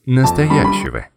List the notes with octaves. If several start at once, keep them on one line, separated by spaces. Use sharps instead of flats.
F2 A5
D3 G3 B5
B5